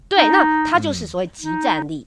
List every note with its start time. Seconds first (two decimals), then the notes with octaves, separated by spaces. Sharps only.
0.17 D#4
1.40 D#4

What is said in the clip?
对，那它就是所谓集战力。